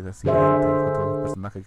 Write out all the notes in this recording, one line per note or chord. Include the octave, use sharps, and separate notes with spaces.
D3 G#4 C5 E5